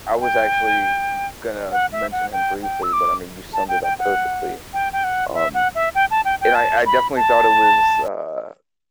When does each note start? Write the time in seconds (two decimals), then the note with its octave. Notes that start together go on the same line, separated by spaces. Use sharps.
0.21 G5
1.72 F#5
1.93 E5
2.12 F#5
2.33 G5
2.63 G5
2.83 E6
2.93 D6
3.53 A5
3.68 G5
3.83 G5
3.99 F#5
4.73 G5
4.93 G5
5.04 F#5
5.34 E5
5.54 F#5
5.75 E5
5.95 G5
6.11 A5
6.25 G5
6.41 G5
6.55 A5
6.86 B5
7.16 A5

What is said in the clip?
I was actually gonna mention him briefly, but I mean you summed it up perfectly. Um, and I, I definitely thought it was. Uh,